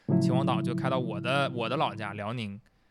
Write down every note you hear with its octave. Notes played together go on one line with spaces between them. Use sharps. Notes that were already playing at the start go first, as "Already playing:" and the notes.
A2 C#3 F3 F#3 E4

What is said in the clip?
秦皇岛就开到我的我的老家辽宁，